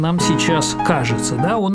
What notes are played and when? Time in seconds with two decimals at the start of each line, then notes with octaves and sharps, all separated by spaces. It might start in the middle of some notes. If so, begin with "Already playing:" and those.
0.18 B2 G#3 D#4 B5
0.48 A#5
0.79 G#5
1.09 B2 G#3 D#4
1.38 G5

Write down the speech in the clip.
нам сейчас кажется. Да, он